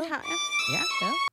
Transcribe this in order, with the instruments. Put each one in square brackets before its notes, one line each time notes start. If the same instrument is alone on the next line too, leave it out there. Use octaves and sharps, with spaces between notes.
[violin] D6
E6
C#6